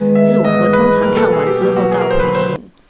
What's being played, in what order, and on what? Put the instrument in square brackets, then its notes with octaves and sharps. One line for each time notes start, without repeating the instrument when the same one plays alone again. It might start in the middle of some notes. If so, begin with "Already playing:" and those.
Already playing: [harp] D#3 G#3 B3
[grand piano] E5
[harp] G#2 E3 G#3 B3 [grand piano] D#5
[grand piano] B4
[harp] B2 G3 A#3 [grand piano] A#4
[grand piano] A4
G#4
G4
[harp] E2 B2 F#3 A#3 [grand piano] G4
[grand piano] F#4
G#4
A#4
C5
[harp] D#2 D3 F#3 [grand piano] B4
[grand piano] C5